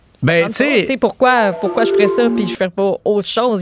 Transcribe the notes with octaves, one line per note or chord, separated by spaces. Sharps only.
B4
A5
E5
F4
G4
A4
C6
A#3
F4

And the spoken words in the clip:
Ben, tu sais, pourquoi, pourquoi je ferais ça puis je ferais pas autre chose?